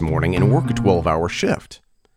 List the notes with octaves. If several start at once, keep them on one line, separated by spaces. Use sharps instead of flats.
C3
C3
A#2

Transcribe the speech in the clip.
morning and work a 12-hour shift.